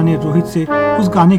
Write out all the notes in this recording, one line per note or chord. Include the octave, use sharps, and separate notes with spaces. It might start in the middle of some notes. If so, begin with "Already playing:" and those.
Already playing: B2 G#3
G#2 G#3 D4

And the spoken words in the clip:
ने रोहित से उस गाने